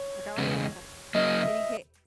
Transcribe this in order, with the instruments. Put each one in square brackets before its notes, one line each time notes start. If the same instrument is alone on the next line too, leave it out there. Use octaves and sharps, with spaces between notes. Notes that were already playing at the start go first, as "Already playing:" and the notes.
Already playing: [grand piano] C#5
[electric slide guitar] E2 C#3 G#3
[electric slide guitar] C#3 F#3 A#3 [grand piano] D#5
[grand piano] E5